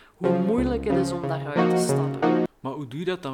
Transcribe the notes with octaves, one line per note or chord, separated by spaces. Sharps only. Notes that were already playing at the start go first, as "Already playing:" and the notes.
C#3 F3
C#2
C#3 F3
C#3
F3 A#3 D#4 F#4
C#3
F3 A#3 D#4 F#4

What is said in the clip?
hoe moeilijk het is om daaruit te stappen. Maar hoe doe je dat dan?